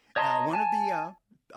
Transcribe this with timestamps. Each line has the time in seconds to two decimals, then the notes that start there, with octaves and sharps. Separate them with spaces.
0.16 C#5 D#5 A5 A#5 C6
0.53 G#5 A5